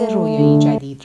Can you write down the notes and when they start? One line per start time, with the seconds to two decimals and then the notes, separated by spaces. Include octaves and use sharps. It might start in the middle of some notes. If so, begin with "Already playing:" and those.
Already playing: A3
0.38 D3